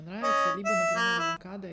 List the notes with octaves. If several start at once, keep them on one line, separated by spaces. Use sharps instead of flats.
C#4 D#5
E5
A#3
E4